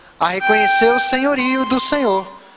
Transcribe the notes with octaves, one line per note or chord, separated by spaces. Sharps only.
G5
C6